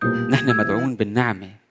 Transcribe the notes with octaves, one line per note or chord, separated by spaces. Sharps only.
B1 A#2 G3 A#3 D#6 G6
G#6
E6 G#6
E3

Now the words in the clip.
نحن مدعون بالنعمة